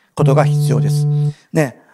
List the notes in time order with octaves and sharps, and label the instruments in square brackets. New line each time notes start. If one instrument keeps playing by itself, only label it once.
[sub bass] D3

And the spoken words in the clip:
ことが必要です。ね、